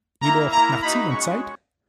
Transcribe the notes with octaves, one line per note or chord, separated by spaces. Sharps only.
A#3 E4 A#5
A#3 E4 A#5
A#3 D#4 F#4 B5
G#3 C#4 F#4 C#6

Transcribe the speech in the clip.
jedoch nach Ziel und Zeit